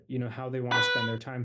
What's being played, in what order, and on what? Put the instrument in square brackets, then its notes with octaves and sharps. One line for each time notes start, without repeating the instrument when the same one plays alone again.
[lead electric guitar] B4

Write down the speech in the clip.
you know how they want to spend their time.